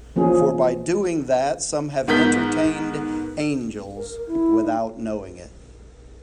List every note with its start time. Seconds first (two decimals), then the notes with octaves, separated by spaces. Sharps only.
0.16 E3 F3 A#3 C#4 G#4
2.08 G#2 B3 A#4 G6 B6
3.97 A#4
4.27 E4
4.62 D#4